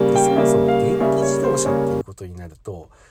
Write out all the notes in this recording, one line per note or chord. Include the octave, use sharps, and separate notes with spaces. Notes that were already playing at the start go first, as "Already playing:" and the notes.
Already playing: C#3 G3 A#3
G5
C#3 G3 A#3 E5
F5
C#3 G3 A#3 E5
C#5
C5
C#3 G3 A#3 C#5